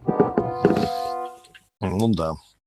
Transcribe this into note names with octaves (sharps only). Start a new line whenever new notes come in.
D3 D#3 F3 G#3 B3 G4
B3 F4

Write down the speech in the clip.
Ну да.